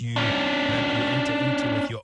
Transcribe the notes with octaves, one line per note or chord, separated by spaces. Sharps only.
C#4 D4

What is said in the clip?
you that you enter into with your